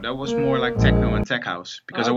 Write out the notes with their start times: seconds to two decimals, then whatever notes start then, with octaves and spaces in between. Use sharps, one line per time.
0.25 A#3
0.76 A#1 G#3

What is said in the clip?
That was more like techno and tech house because oh, okay.